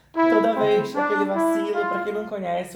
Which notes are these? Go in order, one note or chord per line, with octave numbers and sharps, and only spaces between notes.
E4
C4
D4
E4
F4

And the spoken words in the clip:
Toda vez, aquele vacilo. Pra quem não conhece